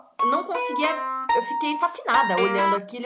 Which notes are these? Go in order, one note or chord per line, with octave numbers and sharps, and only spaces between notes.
C#6
B4
C4
A#5
A#5
A#3
E4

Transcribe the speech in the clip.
não conseguia. Eu fiquei fascinada olhando aquilo.